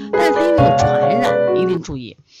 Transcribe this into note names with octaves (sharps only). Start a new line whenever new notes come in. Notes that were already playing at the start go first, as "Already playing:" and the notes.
Already playing: G#3 C#4
G#4 B4
B4 D5
B2 G#3 C#4 C#5 F5
D5 F#5
C#5 F5
B4 D5
F#4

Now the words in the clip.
但是他因为有传染，一定注意。